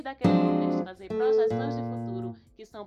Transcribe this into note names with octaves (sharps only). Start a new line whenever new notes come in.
F3 F#3 G#3 C4 D4
A3
A#2